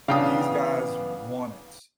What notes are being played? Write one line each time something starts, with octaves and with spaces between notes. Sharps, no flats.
C#3 E3 B3 D4 F5 G5 D#6